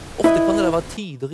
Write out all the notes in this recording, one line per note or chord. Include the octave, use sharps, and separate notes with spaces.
E4 B4 D#5